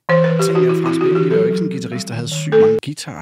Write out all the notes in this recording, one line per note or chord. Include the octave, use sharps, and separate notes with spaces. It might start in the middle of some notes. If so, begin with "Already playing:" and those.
E3 C5
B4
E3
G4
E3 F#4
E3 E4
E4
C4
F#4
E3 G4
F#3 A4
F#3
C4
G3
D#3
D#3
A3 A4